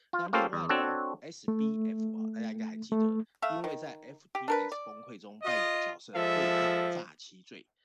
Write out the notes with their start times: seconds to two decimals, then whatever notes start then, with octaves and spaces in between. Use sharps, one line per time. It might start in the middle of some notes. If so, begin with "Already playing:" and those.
0.13 F4
0.33 A#3 C#4 F4 G4 A4 C5
0.53 E2
0.69 C4 D4 F#4 A4 C#5
1.48 A3
2.92 A3
3.42 A3 E5 F5
3.64 D#3
4.35 G4
4.48 D4 A#4 B4
4.72 D5
5.43 F4 D#5
6.15 F3 G#3 A4 E5